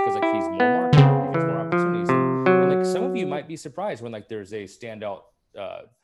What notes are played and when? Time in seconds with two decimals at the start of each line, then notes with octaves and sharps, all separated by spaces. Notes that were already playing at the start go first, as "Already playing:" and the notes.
Already playing: G4
0.22 E4
0.60 B3
0.93 D3
0.97 C#3 C4
1.34 E3
1.72 F3
2.09 C3
2.46 F#3